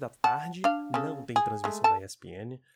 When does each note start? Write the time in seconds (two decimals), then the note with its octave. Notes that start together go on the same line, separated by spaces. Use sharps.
0.24 F#5 A5
0.64 D4 F5
0.94 C#3 A4
1.36 G#4
1.64 G#3 A3
1.84 A4 A5